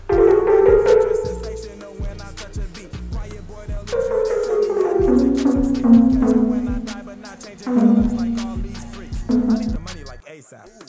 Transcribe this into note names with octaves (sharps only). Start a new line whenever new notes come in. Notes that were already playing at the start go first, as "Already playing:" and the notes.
F4 G4
A4
F#4 G#4
G4 A4
G#4 A#4
A4 B4
A#4 C5
A4 B4
G#4 A#4
F#4 G#4
G4
F#4
F4 G4
B3 C#4
B3 C#4
A#3 C4
A3 B3
B3
G#3 A#3
A3 B3
A3